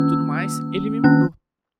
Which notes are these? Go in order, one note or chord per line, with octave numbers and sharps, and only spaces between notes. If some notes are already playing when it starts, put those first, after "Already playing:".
Already playing: D#3 A#3 C#4 E6
D#3 A#3 C#4 F#6